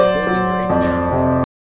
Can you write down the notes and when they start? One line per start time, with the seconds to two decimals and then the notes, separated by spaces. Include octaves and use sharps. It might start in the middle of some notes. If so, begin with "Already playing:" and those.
Already playing: F#3 C5 D5
0.27 F#3
0.69 F2
1.12 C3